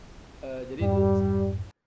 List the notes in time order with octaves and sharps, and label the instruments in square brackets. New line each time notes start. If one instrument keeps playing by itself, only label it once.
[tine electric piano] F2 G#2 [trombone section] G3